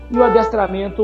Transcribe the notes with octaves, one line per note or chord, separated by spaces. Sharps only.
A4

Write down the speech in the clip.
e o adestramento